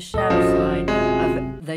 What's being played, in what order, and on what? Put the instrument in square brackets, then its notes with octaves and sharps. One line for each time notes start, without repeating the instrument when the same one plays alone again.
[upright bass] A#2 [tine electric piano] A4 D#5
[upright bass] G#1 F#2 [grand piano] F3 [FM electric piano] C#4 F4 F#4
[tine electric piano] C3 [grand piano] G#3